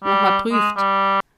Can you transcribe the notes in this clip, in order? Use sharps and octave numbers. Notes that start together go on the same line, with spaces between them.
G3
G#3
G3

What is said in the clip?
nochmal prüft.